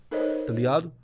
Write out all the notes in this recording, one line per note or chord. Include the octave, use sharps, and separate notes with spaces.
D#4 A4 A#4 C5 C#5 D#5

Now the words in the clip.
Tá ligado?